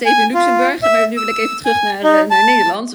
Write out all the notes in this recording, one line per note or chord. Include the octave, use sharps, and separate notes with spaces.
G#5
F4
E5
E6
G#5
D#4
A5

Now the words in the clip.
even in Luxemburg, maar nu wil ik even terug naar, uh, naar Nederland.